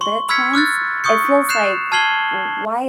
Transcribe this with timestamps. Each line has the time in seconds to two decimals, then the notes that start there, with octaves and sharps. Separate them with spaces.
0.01 C6 C#6
0.29 B5 E6 F6 G#6 B6 C#7
0.53 D6 F6 F#6 A6
1.04 C#6 D#6 G6 C#7
1.49 F#6 G6 C7 E7 F7
1.92 A5 F6 G#6 C7 F#7 G7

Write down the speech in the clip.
bit tense it feels like why